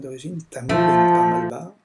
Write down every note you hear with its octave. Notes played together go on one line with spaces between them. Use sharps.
F3 A3